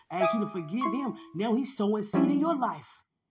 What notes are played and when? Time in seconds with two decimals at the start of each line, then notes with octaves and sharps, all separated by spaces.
0.21 E5 G#5 D6 D#6
0.81 E4 C6 C#6
2.13 F3 G3 C#4 D4 E4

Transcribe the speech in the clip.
asks you to forgive him. Now he's sowing seed in your life.